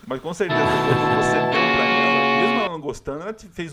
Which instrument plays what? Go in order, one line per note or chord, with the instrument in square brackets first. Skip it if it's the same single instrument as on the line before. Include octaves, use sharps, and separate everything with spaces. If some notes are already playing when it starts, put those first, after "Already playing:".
[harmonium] B2 E4 A5 [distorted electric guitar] D#3 A3
[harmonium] C#3 [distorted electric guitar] A#3 [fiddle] F4 F#4